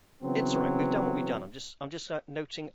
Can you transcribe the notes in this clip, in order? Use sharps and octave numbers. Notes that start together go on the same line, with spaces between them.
C#3 E3 F#3 B3 C4